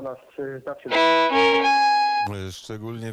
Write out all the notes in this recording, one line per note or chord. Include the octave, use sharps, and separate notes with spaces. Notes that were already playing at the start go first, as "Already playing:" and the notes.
E4 B4
C#4 A#4
G#5